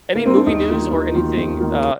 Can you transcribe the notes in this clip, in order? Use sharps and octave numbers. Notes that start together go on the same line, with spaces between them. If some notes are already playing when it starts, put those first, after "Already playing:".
A#3
C4
D4
D#2 D#4
D#3 A#3 F4
D#2
D#3 A#3 F4
D#2
D#3 A#3 F4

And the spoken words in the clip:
any movie news or anything uh,